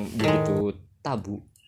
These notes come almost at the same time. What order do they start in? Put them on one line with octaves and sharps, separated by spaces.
A2 D#3 G#3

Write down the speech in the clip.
begitu tabu